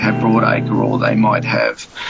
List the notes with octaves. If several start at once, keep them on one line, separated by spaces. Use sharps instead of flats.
B2 D#3 A3 G4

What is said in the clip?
have broadacre, or they might have